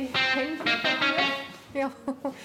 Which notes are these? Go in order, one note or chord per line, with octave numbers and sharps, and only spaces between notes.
C4
A#3
C4
C#4
C#4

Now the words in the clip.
hinn hlutan á mér Já.